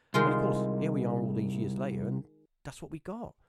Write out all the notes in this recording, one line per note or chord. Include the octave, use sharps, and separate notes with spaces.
C2 D#3 G#3 F4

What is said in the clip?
And of course, here we are all these years later, and that's what we got.